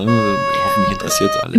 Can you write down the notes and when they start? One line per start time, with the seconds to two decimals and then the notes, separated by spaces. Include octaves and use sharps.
0.07 C#5
1.10 D#5